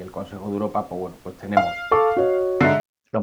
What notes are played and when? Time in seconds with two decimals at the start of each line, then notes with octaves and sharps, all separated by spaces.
1.57 F5
1.91 A4 C#6 D6
2.17 F#4 C#5 D#5
2.61 G#2 D3 E5 F#6 C7